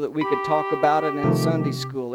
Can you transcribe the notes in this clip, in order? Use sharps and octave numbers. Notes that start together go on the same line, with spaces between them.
G4 B5
C3 D#3 F3 A3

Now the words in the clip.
that we could talk about it in Sunday school.